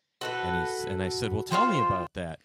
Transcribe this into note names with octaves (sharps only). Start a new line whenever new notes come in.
F#4 A4 B4
F4 F#4 C5 G5